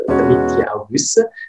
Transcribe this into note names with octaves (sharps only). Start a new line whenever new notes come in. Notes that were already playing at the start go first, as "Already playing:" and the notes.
E2 B2 G#3 C#4 F#4